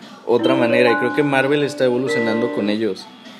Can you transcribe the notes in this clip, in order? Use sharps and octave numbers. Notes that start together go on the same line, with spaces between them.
D3 C4 E4 D5 G7
C#5
G#5 C6 F#6
D4 G4 A#4 C5 B6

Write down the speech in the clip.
otra manera y creo que Marvel está evolucionando con ellos.